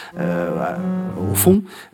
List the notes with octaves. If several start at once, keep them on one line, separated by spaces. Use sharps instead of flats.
F3
F#3
G2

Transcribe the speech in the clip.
euh, au fond,